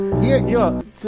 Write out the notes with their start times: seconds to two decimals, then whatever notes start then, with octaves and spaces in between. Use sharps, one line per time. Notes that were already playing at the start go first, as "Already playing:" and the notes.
Already playing: G3
0.12 B1
0.44 B2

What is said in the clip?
E, E ó,